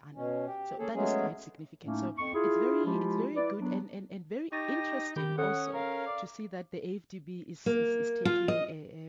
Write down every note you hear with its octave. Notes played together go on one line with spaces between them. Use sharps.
B2 C#4
G4
A#3 C#4 G#4 A4
F#3 G#3 A3 B3 C#4 G#4
A2 A3 A#3 C#4 D#4
F2 C#6
E4 F4 G#4
F3 G#3 E4 F4 G4
E4 B4 D5
F#3 B3 D4
D#4 G4 C#6 A6 A#6 D#7
D#3 G4 B5 G6
C#4 A4 F#5 D#6
A#4 F5
D5
A#3
F4
D#5